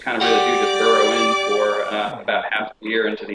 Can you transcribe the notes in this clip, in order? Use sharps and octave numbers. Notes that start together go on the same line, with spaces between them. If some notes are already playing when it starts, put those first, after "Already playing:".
G4 D5 F#5 D6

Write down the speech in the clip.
kind of really do just burrow in for uh, about half a year into the